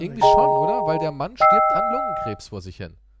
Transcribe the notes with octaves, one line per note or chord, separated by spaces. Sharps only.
G#4 D#5 G5 A#5
D#5 G5 E6 C7